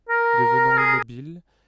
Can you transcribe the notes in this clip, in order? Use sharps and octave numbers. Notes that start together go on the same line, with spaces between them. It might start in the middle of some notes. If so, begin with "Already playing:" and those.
A#4
G#4